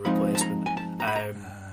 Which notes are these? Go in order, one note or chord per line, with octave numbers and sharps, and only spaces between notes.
F3 G#3 C4 D#4 B5
A5
A#5
G#5
A5
A#5
B5
A#5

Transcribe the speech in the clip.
replacement. Um,